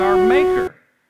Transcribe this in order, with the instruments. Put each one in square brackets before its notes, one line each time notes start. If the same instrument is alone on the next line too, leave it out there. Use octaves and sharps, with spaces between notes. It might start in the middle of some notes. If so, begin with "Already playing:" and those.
Already playing: [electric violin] F#4